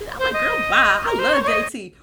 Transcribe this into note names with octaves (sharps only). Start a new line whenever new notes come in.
C5
D#5
A#4
C5
C#5
C#5
D#5